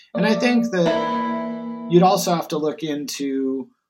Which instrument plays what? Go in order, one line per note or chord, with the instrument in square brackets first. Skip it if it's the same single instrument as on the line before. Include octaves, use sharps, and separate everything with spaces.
[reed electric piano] D5
[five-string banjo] E3 E4 [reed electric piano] A#3